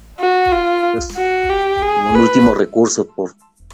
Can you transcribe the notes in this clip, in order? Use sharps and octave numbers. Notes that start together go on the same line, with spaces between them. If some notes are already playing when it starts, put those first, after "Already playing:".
F#4
F4
F#4
G4
G#4
B4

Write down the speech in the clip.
pues, como un último recurso por,